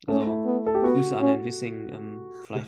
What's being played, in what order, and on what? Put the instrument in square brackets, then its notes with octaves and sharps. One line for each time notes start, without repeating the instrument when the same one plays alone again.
[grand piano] A3 [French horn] C#4
[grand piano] E4
[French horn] B3
[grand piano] A4
G4
[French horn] B3 [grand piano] F#4
[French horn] C#4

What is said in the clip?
also Grüße an Herrn Wissing. Ähm, vielleicht